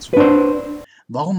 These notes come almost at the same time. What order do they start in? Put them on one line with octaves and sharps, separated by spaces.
B4 D4 C5